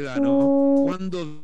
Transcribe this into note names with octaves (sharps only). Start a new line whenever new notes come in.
C#4